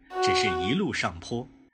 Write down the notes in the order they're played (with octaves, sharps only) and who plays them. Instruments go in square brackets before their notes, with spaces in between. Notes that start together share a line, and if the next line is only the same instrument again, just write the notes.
[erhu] F#4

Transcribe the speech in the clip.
只是一路上坡，